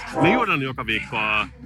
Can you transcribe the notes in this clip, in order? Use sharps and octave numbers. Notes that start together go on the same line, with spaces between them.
G2 D#3 G3 C4 E4